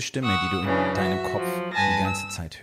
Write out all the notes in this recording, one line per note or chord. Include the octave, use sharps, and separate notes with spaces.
F#5 C#6 D#6 E6
F#2 C#3 E3 C#4 D4
F#4 E5
F3 F#3
G2 B4 G#5 A5 A#6
E6